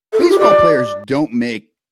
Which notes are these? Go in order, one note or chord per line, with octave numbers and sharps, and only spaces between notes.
A4
F4
G4
D5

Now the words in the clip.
baseball players don't make